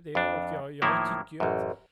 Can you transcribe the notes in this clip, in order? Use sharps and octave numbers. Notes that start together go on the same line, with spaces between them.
F2 D4
A2 D#3 F3 A#3 E4
A1 F#2